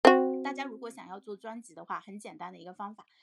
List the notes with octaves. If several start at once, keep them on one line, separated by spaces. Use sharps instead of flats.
C4 F#4